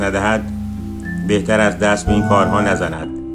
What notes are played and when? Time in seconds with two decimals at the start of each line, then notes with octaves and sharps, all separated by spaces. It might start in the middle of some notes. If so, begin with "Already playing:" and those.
0.34 F#2 G#3
1.03 F3 A6
2.07 G#2 C3 A3 F#5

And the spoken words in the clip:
ندهد بهتر از دست به این کارها نزند.